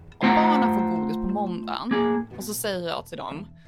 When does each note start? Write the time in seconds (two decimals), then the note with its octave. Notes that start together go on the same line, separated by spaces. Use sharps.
0.23 A3 F4 C5 F#5 G5 A#5
1.91 A#3 G#4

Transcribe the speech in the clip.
om barnen får godis på måndagen och så säger jag till dem,